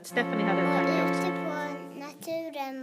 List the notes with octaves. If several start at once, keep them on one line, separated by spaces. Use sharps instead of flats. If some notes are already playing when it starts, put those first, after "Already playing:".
F3 C#4 A4